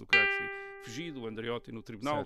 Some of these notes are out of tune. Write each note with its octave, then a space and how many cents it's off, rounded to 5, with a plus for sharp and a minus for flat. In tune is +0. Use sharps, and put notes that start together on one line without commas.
G4 +10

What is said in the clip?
do Craxi fugido, o Andreotti no tribunal.